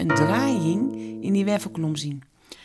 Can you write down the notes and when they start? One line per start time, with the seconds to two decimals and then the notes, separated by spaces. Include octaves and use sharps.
0.09 A2 A#4 B4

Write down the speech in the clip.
een draaiing in die wervelkolom zien.